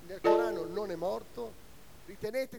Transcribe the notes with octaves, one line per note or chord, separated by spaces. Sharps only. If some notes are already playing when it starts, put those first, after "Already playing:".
F4 A4 D5 D#5 A5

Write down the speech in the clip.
nel Corano non è morto, Ritenete